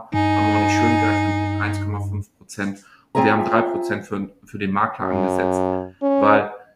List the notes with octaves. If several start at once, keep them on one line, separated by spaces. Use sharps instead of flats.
G2 D#4 G#5
C4 F4 G#4 E5 A#5
F#2
C#4